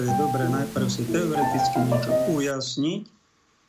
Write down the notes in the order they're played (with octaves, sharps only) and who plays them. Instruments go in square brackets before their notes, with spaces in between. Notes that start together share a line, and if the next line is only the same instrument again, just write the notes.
[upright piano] G2 G5
F3 A3
G2
F3 A3
G5
C3 A5
F5
G5
F3 A3 F5
D5
C3 D#5